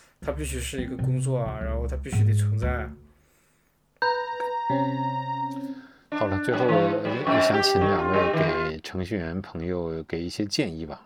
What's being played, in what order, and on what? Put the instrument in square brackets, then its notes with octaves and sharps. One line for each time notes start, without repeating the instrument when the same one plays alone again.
[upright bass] C#2
C4
C3
D2
C#2
G#2
D2
[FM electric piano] B4 [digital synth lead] A#5 [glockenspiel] G6
[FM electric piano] C3 C4 C#4
[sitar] D4
F#3
E3
F#3
F2
G4
D3
F4
G3
D#3
F4